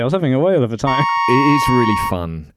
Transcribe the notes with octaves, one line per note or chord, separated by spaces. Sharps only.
A#5 C#6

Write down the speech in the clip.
I was having a whale of a time. It is really fun.